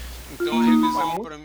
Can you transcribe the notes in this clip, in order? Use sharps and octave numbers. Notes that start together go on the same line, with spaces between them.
F4
A#3
D#4
B5
G#5